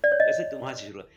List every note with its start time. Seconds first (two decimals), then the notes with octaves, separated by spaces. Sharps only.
0.04 D5
0.12 C#5
0.20 D#5